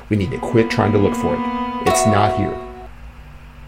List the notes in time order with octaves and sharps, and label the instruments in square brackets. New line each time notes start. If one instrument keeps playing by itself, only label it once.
[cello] A#3 B3
[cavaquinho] F#4 E5